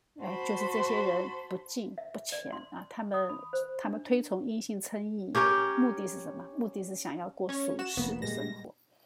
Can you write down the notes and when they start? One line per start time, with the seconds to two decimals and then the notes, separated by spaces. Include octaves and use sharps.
0.23 F#4 C5 A5 B5 C6
1.98 E5
2.32 D5
2.52 C6
3.14 D#6
3.29 B5
3.53 C5
3.84 D4
5.35 C#4 G4 A#4 C#5
7.49 C#4 C#5
7.79 F#4 E7
7.97 F1 A#3 B3
8.22 A#2 G3 G#3 A#6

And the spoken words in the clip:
哎，就是这些人不敬不虔啊！他们他们推崇阴性称义。目的是什么？目的是想要过俗世的生活，